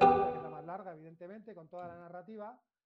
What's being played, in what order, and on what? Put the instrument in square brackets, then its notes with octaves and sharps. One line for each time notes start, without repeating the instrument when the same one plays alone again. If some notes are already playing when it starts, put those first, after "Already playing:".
[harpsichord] B3 G4